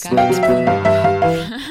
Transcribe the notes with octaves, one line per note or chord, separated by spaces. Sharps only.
B2
F5 G5
F#3
E5
B2
G2 F5
G2 E5
G2 F5
E3 F5